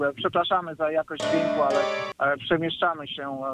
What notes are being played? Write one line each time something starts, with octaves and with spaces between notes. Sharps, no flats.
B1 G2 A3 D4 D#5
G#3 G4 A4 C#5 D5 B5 D6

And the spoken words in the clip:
E, Przepraszamy za jakość dźwięku, ale e, przemieszczamy się